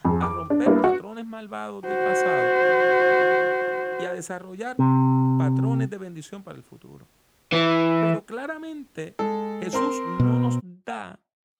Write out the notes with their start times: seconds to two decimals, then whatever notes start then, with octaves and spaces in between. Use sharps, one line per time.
0.05 F2 G#4
0.22 D6
0.50 D4
0.66 G3 A#3 B3 D4 E4
0.84 F#4
1.88 F#4 C5
4.79 C3
7.53 E3
9.19 G#3 A4
9.73 C4 A#4 C6
10.20 B2